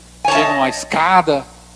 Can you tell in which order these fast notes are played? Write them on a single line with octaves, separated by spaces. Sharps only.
G#5 C#5 A5 E5 D#5